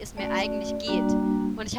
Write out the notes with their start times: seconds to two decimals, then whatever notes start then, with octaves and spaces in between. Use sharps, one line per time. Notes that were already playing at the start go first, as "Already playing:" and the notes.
0.17 A3 C#4 F#4 D5
0.87 G3 A#3 D4 F#4